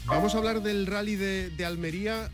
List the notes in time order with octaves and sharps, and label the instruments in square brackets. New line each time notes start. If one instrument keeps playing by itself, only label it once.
[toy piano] D#4 D#5 F5 C6 D6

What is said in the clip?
Vamos a hablar del rally de, Almería.